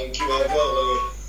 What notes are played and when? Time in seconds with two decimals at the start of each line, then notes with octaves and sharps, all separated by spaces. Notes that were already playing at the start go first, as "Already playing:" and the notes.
0.20 B5
0.30 C6
0.39 C#5
0.49 G5
0.58 C#6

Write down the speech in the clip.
qui va avoir euh,